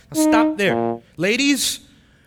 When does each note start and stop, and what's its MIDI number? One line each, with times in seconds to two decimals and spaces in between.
0.16 0.51 63
0.67 0.92 46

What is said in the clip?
Now, stop there. Ladies,